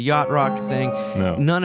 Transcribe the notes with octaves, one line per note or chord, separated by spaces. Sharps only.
C3 C#6
D#3 G#3 G5
A2 C#5
D#5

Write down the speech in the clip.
yacht rock thing. No. none